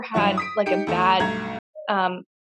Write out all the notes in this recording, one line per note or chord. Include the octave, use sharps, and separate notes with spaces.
G2 F#3 E4 F#5
D#6 B6 D7
D#4 G4 C#7 D7
E2 A3
B1 G2 A3 A#5 G#6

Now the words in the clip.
had like a bad um,